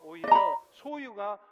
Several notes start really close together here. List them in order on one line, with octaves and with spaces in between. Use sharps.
D5 D#5 A#5 B5